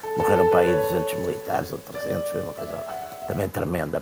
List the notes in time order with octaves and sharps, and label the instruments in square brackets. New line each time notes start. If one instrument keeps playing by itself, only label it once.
[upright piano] A4
A4
A4
B4
C#5
D5
E5
F#5
E5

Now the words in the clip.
morreram para aí 200 militares ou 300, foi uma coisa também tremenda.